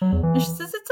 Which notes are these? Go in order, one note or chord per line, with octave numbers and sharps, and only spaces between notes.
F#3
E2
E3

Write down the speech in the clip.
And she says it's